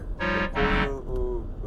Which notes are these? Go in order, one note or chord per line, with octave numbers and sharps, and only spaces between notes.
F3 G3 D#4 F4 C#5
D3 F#3 G3 A3 C4 D#4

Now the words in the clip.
ね。でもこういう